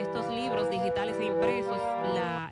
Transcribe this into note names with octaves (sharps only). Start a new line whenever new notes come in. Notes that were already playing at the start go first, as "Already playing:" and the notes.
Already playing: E3 G3
A#3
E3
E3
G3
G3
A#3
E3